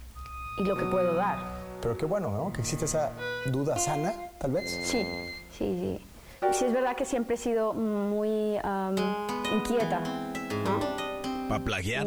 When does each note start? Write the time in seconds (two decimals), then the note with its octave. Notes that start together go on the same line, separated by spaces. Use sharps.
0.18 D#6
0.76 B2 F#3
2.39 A#2 D#3
3.18 B4
3.76 F4
4.60 F2 C7
6.42 F#4 G4 A#4 D5
8.97 G#3
9.29 B3
9.44 D#5
9.80 E3
10.05 C4
10.35 E5
10.50 G#2
10.65 G3
10.81 D4
10.98 D#5
11.24 C4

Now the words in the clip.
y lo que puedo dar. Pero qué bueno, ¿no? Que existe esa duda sana, tal vez. Sí, sí, sí. Sí, es verdad que siempre he sido muy um, inquieta, ¿no? ¿Para plagiar?